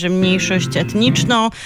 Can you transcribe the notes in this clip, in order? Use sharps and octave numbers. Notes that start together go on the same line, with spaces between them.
A2 F3
C3
A#2
C3 D#3 E3 G3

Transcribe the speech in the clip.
że mniejszość etniczną,